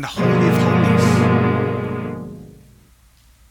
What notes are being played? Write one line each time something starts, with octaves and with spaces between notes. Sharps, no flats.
G2 B2 D3 F3 G#3 A#3